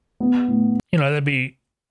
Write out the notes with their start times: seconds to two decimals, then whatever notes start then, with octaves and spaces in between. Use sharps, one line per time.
0.20 B3
0.48 A2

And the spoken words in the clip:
You know, that'd be